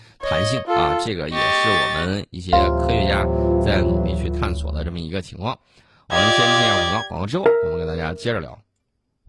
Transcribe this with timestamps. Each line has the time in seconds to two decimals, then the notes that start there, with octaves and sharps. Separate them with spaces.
0.22 C#5 D#5
0.67 F4 A4
1.33 G4 D#5 C#6 A6
2.53 D2 A2 C3 E3 F#3 F4
6.12 F4 G4 D5 D#5 G#6
7.46 A#4 E5 A#5